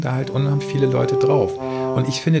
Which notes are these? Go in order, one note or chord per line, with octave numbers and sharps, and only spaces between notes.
G3
G4
C3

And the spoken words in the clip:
da halt unheimlich viele Leute drauf. Und ich finde